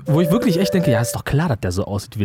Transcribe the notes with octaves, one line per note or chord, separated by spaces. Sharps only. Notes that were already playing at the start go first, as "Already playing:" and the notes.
C5
D5
B4
B4
D5